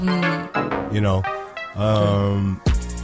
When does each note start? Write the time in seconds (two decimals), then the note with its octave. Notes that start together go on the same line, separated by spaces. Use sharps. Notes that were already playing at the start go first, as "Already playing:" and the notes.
0.07 D3 C6 C7
0.22 D4 F4 A4 C#5
0.54 B1 D3 E3 G#3 E6
0.71 G#1 C#2 F#2
1.24 G4 D#5
1.57 E5